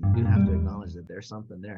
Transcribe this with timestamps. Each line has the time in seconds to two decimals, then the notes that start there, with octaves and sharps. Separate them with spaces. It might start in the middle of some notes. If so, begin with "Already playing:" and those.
0.03 G2
0.14 A#2
0.25 G2
0.36 G3
0.47 E2